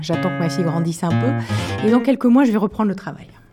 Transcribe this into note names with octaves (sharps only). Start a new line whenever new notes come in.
C#3
A#2
G#2
F2
G2
C3
A#3